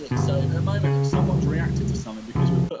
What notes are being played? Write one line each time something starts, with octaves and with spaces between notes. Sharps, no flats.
G1 B2
C#3
F1 D2 C#3 G3
C2 C#3 E3 F3